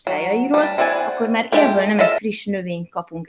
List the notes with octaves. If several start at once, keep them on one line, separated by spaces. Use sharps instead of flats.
F#3
G3 D4
C4 E4 D5 F#5 G#5
G#3 A3 G4
F4 A4 D#5 E5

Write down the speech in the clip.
tájairól, akkor már élből nem egy friss növényt kapunk.